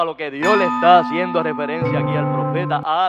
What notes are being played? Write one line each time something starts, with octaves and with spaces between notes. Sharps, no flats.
B3 A5 D#6 A6
D3 C4 B4 G5 C#7